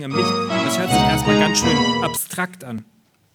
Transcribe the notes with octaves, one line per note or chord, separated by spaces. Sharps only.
G#2 F#3 A#3 D#6
A#2 F#3 C#4 E4 E5
C#2 B2 G#3 D#4 F#5
B2 G#3 D#4 A#5
E2 B2 A#3 B5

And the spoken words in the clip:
im Licht? Das hört sich erstmal ganz schön abstrakt an.